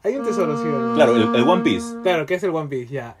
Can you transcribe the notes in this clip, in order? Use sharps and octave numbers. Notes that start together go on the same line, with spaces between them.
A#3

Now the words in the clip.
Hay un tesoro, ¿sí o no? Claro, el, el One Piece. Claro, que es el One Piece, ya.